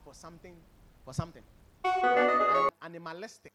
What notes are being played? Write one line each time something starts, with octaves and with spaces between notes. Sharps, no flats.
F#4
B3
D4
D#5
G#4
C#5